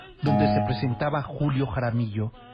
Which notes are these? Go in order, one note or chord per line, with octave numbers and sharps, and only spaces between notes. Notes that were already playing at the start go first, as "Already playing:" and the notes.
G#2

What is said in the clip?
donde se presentaba Julio Jaramillo,